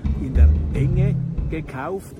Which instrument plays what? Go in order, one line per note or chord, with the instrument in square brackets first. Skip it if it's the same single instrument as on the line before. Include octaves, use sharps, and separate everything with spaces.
[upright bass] D3 D#3
D2
A3
G#2 C3
E3
D3